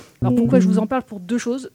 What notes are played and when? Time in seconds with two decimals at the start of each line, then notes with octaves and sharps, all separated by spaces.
0.22 B2
0.30 B3
0.37 A#3
0.45 C3
0.53 F#3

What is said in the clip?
Alors pourquoi je vous en parle Pour deux choses.